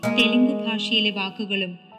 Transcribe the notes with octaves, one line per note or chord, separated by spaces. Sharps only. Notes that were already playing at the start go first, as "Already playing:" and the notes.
G#3 A#3